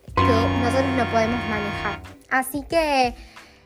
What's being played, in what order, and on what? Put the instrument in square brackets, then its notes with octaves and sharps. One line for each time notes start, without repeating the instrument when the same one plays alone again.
[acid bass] F#2 [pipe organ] D#3 F4 C#6 [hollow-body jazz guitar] C#4 F#4 B4 [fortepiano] C6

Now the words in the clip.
que nosotros no podemos manejar. Así que